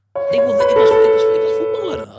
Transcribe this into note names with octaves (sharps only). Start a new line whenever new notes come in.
C#5
C#5
B4
A4
A4